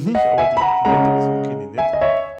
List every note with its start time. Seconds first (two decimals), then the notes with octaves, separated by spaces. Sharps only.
0.15 D#5 F#5
0.38 E5 G#5
0.57 B5
0.61 F#5 A#5
0.85 C#3 G#3 F#5 A#5
1.78 E5 G#5
1.93 D#5
2.01 C#5 E5